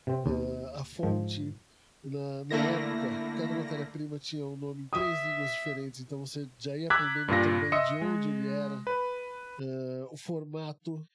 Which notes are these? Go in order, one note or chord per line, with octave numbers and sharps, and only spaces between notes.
C3 C4
D#2
G#2 F3
D3 A3 A#3 E4 A#6
E5 D#6
A#5 D6 E6 F#6 G#6 B6
G2 A#2 F4 A#6
D#5 E5 C6 D#6 E6 C#7
G#3
B4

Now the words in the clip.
ah, a fonte. Na, na época, cada matéria-prima tinha um nome em três línguas diferentes, então você já ia aprendendo também de onde ele era, ah, o formato.